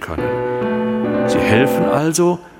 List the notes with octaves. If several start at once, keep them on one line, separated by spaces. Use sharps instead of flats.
B2 B3
A3
B2 D4
C4
B3
C4
A3
D4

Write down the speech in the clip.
können. Sie helfen also,